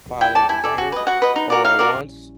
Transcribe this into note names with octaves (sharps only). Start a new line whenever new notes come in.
E4 G5
A4 D5 A5
E4 G#5
A4 D5
F#4
B4 D#5
F#4 F#5
B4 D#5
D#4
F#4 A#4 D5
D#4 F5
F#4 A#4 D5